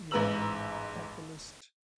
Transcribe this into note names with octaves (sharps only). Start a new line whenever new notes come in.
A1 G#2 B4 A#5 E6 F#7